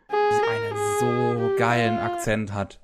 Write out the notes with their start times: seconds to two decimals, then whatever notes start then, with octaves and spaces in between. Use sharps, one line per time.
0.11 G#4
0.43 A#4
0.74 G#4
1.39 G4
1.70 F4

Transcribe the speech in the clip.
die einen so geilen Akzent hat.